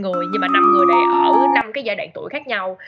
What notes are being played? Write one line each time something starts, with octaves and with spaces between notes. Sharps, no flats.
D4 E6
C#4 E6
D#6
F4
D6
F4
D6
F4 A#5
C#4 A5
C#4 G#5